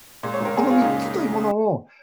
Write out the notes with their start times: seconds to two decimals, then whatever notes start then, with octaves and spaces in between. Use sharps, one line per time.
0.23 A#2 G#3
0.34 C#5
0.45 A#4
0.57 G#4
0.70 F4
0.82 C#2 C#3 A#3 D#4